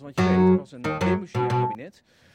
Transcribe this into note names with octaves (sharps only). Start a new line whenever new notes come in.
F#2 F#3
D#2 D#3
F#2 F#3
B2
B2